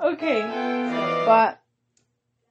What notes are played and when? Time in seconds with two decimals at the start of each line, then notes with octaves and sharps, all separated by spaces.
0.19 E5 G#5
0.50 B3 F4 A4 G5
0.88 E3 D5 D#5 F5